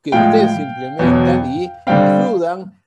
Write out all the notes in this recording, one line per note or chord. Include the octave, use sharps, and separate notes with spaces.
A2 F3 G#3 F5 G5
E2 B2 F#3
D3 G3 C4 F5 G5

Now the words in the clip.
que ustedes implementan y ayudan